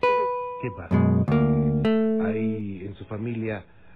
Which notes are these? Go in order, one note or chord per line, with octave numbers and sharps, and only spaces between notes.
B4
F#2 B2 G#3
D2 A#3
A3